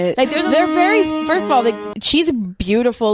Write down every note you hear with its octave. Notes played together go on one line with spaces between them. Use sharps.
D#4
G#3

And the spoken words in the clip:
Like, there's a- they're very. First of all, like she's beautiful.